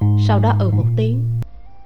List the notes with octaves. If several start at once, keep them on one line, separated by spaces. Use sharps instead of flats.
G#2
G#2
A#2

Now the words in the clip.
sau đó ừ một tiếng.